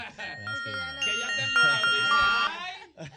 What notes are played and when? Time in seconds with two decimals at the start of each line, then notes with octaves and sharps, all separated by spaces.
0.20 A#6
0.47 F6
0.74 F6
1.02 F7
1.29 A#6
1.56 F6
1.83 F6
2.11 D6